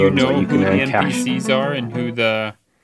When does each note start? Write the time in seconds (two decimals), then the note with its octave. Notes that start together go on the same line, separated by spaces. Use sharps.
0.16 G#2 B3
0.32 F#3 B3
0.37 A3
0.48 G#2 B3
0.58 F#4
0.65 F#3 A3 E4
0.72 D#4
0.81 C#2 C#4
0.97 B2 F#3 A3
1.12 C#2 B3
1.28 B2 F#3 A3
1.44 C#2 A3
1.61 C#3 E3
1.76 C#2
1.92 C#3 E3